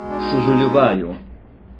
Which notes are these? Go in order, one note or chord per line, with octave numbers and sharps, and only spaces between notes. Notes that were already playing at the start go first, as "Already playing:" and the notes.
Already playing: B2 G#3
D4
D#4
B3
C4